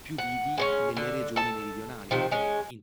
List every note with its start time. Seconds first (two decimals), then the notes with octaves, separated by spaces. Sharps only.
0.18 F#5
0.58 G#3 B3 C#4
0.97 D3
1.36 A4 A5
2.11 C3 D#3 F3
2.31 G#3 C#4